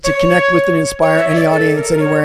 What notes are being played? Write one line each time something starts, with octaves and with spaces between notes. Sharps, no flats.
C#5
C#5
E5
E5
D5
A4
A#4
A#4
C#5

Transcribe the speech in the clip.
to connect with and inspire any audience anywhere,